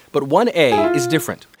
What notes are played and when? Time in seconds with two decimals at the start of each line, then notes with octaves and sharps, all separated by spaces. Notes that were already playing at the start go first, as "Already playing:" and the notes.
0.72 G#4
0.78 E4
0.83 F4